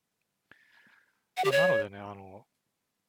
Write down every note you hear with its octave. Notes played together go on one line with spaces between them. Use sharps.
F#5
G4
C#5